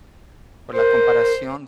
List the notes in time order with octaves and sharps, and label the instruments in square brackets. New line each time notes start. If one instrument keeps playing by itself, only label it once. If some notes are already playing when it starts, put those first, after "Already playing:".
[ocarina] A#4 [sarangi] C5